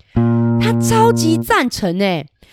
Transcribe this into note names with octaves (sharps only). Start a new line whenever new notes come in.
A#2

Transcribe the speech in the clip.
他超级赞成诶，